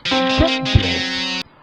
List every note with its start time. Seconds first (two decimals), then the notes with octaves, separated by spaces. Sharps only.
0.06 F3
0.11 F#3 C4
0.30 G#3
0.48 A#3
0.66 G#3
0.83 F#3